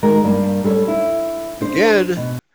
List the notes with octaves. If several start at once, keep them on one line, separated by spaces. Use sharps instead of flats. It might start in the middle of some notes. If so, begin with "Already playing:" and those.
D#3 G#3 F#4 A#4
G2 A#3
G3 A4 B4 C#5
E4
D4 C5
B2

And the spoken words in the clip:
Again,